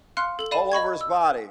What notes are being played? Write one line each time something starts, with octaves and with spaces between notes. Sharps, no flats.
F5 C6 F6 F#6 C#7
A4 F#7
D5 F5 B5 D#7 E7
D#5 B5 C#6 G#6
E6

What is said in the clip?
all over his body.